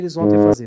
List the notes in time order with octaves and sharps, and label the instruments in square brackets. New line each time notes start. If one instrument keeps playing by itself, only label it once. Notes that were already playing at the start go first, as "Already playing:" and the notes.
[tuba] G#2